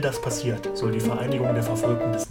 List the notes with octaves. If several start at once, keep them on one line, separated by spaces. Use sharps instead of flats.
A#4 A#5
D4 D5
G3 G4
A3 A4
A#3 A#4
C#4 C#5
E5
D4 D5
E4 E5
D4 D5
E4 E5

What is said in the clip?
das passiert, soll die Vereinigung der Verfolgten des